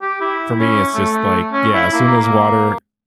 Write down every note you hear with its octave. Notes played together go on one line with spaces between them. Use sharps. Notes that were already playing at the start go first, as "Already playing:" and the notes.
G4
E4
C#4
A3
A3
C#4
E4
A#3
A#3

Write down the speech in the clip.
for me it's just like yeah, as soon as water